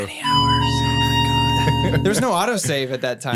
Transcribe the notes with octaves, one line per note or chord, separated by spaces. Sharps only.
D2 A#2 C#3 B5
A#5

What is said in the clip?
many hours. Oh my god. there was no autosave at that time.